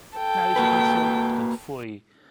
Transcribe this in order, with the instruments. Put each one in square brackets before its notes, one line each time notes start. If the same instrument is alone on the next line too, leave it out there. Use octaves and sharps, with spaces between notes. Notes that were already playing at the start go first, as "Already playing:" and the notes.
[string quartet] A4 G5
[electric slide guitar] A#3 F#4 B4